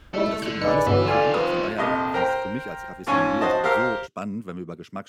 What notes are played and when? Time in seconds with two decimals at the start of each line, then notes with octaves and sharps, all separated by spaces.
0.14 G3 G#3 E4 A4 E5
0.42 D3 F#6
0.61 A#1 D#4 G#4 B4 D5 C#7
0.87 G2 D3 E3 F#3 B3 B4 E5
1.06 F4 G4 A4 D5 F5 G#5 E6
1.34 F3 B4 D#6
1.78 A#1 F2 C3 G4 D#5
2.14 A#4 C5 G5 A#5
3.07 G#2 F3 C#4 C#5 G#5 C#6
3.41 F#4 C5 D#5 A5
3.64 G4 A#4 C5 F5 F6